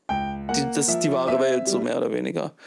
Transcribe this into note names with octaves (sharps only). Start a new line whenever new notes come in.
C#2 G5
A#3 F#5
F3 E5
C4 E5
G3